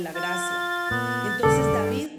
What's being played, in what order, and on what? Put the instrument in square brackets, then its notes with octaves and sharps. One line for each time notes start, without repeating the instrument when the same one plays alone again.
[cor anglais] F4 [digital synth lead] A6
[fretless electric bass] A#2 [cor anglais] B3
[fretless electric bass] D#1 C#3 A#3 [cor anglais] G3 [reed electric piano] A4 [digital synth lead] D5
[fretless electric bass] G2